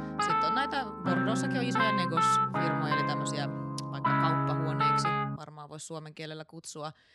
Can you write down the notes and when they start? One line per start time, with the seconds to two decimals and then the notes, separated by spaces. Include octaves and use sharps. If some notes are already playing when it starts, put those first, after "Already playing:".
Already playing: D#2 D#3 G#3 C4
0.19 G#4
0.30 A4
1.05 C2 C3 F#3 C4
1.75 A4
1.80 C5
2.17 A4
2.54 C#2 C#3 E3 G#3 D#4 G#4
2.91 C5
4.05 C#2 C#3 G#3 C#4 E4
4.80 A4
5.05 G#4